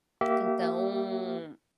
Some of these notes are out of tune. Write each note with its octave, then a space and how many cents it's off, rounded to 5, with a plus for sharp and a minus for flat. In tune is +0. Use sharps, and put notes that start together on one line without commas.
A#3 +0 G4 -30 E5 +0